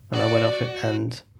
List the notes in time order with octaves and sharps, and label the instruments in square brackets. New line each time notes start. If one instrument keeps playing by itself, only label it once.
[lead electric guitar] F#4 [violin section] D5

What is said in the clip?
and I went off it and